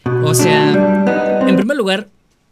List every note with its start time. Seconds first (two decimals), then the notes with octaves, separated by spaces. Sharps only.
0.06 B2
0.39 F#3 A3 D4
0.74 G3
1.07 B3 D#4
1.41 C4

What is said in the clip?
O sea. En primer lugar.